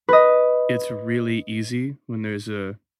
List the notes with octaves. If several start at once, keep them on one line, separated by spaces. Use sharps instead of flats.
B4 D#5